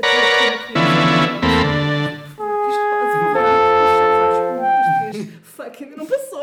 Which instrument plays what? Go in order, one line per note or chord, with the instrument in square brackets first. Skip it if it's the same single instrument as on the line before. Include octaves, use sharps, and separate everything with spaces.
[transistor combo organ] A#4 B4 C#5 D5 F#5 A#5
D3 E3 F3 B3 C#4 E4
E2 A3 A#3 C4 B5
D3
[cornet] G#4
[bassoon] F3 [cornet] A4
[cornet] G5